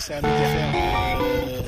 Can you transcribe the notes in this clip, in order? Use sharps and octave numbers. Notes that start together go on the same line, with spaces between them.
D2 A4 F#5
F4 F#5 G#5
A#5 D6
D4 B4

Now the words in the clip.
c'est à nous de faire euh,